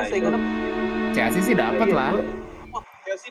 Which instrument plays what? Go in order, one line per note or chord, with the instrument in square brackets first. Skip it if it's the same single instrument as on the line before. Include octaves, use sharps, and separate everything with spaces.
[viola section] A3 D#4 F4 F#4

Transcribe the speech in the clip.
Nah, itu- apa? Chelsea sih dapat Nah, iya, lah. Wah, Chelsea